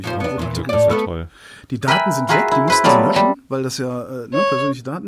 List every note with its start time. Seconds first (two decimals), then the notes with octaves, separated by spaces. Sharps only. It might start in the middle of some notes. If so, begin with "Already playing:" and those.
0.04 F2 F3 C5
0.20 B3 D4
0.39 A#2 E3
0.69 A2 D5
0.90 A3 B3 A4
1.88 A#4 B4 E5 G5 G#5 B5
2.29 F4 F#4 G#4 A#4 B4 E5
2.51 E4
2.67 E4 B4 C5
2.84 F#3 G3 A3 B3 F4 D5
3.16 G3
4.34 C#5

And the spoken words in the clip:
Ich Oh, einen ein Glück, das wäre toll. die Daten sind weg, die mussten sie löschen, weil das ja äh, ne, persönliche Daten